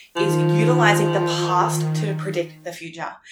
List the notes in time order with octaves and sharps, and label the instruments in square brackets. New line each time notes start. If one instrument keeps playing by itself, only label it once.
[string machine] D#3 [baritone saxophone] F3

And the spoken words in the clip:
is utilizing the past to predict the future.